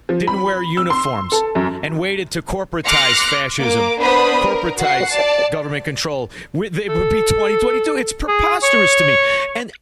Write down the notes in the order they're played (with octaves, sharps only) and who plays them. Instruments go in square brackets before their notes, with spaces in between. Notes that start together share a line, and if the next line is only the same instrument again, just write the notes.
[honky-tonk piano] F3
B5
E6
C6
A4
F#2
[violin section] C6 D6 F6 F#6 A#6 C#7
A#3 A#4 D6
B3 D4 B4 C5 B5 D#6
A#4
F#4 F#5 C7
D5 A5
[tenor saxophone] A4
G#4
C#5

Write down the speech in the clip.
didn't wear uniforms and waited to corporatize fascism corporatize government control. It would be 2022. It's preposterous to me. And